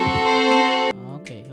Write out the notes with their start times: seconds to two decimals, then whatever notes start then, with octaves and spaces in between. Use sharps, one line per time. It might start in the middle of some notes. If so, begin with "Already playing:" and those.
Already playing: C4 F#4 A4
0.22 C5